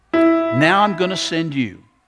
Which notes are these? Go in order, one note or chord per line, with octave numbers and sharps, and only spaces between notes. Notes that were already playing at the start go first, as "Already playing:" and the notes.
E4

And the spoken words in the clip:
now I'm going to send you.